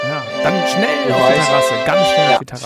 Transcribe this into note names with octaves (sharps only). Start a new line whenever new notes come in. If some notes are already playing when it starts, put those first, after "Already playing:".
Already playing: D5
A3 C4 G4 D5
A3 C4 G4 C5 E5
C4 G4 D5 G5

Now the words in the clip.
Ja, dann schnell auf weißt, die Terrasse. Ganz schnell ja, auf die Terrasse.